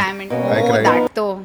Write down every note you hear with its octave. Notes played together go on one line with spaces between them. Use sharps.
B2 A#3 C#4
F3 B3 D#4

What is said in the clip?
Retirement. Oh, I cried. that तो.